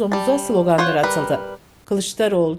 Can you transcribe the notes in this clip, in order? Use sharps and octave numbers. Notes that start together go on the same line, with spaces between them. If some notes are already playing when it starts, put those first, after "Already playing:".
G3 A5
F4 C5 C#5 F#5
G3 A#4 B4